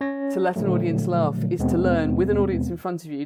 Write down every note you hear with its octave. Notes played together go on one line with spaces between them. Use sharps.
C#4 C#5 A#6
A#2 D3 F3 F#3 A3
D#2 B2 G#3 B3 C4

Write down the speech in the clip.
to let an audience laugh is to learn with an audience in front of you